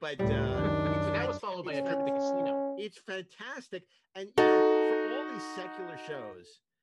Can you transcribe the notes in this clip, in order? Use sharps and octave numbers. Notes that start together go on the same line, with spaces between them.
C#2 A2 G3
F#2 D#3 D4
C#4
D#4 F#4 A4